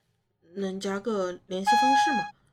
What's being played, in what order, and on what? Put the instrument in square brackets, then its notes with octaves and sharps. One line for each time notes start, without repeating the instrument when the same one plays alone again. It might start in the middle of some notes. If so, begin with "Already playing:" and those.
[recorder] G#5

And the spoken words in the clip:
：“能加个联系方式吗？